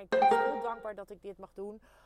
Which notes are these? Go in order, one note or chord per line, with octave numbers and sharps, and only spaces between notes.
C5
G5
A#4